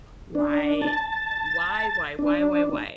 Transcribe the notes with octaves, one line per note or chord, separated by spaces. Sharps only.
D4
A5
D4